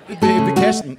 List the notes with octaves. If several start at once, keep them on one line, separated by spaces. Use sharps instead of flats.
A3 A4
C#3
A3 F#4